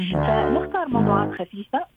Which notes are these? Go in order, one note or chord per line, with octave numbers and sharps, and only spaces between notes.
D2
G#1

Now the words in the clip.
فنختار موضوعات خفيفة.